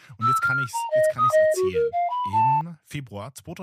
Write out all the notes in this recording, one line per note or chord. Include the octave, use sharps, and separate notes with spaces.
E6
F6
A#5
D#5
D#6
D#5
F#4
A#4
F5
B5
A5